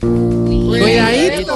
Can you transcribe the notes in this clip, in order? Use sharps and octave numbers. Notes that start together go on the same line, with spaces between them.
A#1 A#2